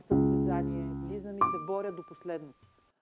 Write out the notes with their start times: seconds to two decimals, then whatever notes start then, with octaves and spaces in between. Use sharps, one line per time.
0.11 C#2
1.41 D6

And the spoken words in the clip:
състезание, влизам и се боря до последно.